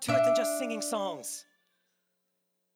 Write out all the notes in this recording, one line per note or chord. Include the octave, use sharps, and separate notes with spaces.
D4 E5